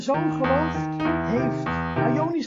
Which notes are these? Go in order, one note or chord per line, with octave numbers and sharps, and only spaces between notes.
D#3
E2
D#3
D#4
E2 E4
C3 D#3
E2
C3 D#3